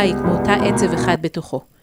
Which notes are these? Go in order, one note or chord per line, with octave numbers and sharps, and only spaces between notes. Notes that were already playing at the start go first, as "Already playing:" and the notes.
Already playing: C#2 C#3 G3 B3
C#2 C#3 G3 B3
C#2 B2 A#3
B2 A#3